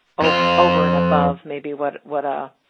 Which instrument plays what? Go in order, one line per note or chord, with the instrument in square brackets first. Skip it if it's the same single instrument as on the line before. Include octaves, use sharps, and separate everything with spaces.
[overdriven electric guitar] F2 F4 [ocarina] C5